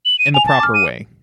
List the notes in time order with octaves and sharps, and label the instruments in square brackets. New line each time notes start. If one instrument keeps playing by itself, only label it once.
[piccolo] F#7
D#7
[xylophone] G#5 [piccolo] F7
[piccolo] A5
[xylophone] D6 F6
[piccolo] D#7